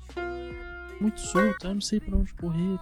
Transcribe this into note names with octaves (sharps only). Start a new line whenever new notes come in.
F4
C5 C#6 F#6 A#6